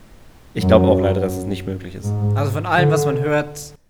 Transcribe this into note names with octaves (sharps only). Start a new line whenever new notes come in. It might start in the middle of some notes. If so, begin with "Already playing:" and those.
F#2
G#2
D3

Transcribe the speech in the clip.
Ich glaube auch leider, dass es nicht möglich ist. Also von allem, was man hört,